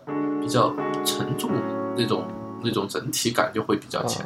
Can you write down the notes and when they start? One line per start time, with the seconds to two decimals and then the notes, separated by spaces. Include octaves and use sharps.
0.07 D3 G#3 D4 F#4
0.77 D3 G#3 D4 F#4
1.48 A2 F#3 C#4 F#4
2.18 A2 F#3 C#4 F#4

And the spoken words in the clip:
比较沉重那种那种整体感就会比较强。